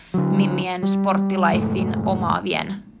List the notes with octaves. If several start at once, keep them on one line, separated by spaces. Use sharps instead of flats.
D3 F#3
G3
F1 G#2 A3